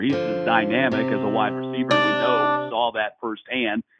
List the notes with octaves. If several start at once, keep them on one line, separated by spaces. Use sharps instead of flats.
D3 F3
C3
D4